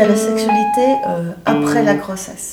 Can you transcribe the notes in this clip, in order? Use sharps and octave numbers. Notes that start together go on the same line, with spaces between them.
A3
G#5
D3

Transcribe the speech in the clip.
a la sexualité euh, après la grossesse.